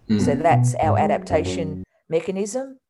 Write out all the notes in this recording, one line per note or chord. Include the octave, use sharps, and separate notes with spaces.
B2
D3
B2
G#2
G#2
F#2
F#2
F#2